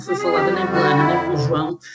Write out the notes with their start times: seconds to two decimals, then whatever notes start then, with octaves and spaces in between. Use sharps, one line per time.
0.07 G4
0.18 F2 G#4
0.36 G4
0.45 G3
0.53 F#4
0.73 D3 F#4
0.99 F2 E4
1.26 D3
1.54 D3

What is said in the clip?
foi falada nem pela Ana nem pelo João,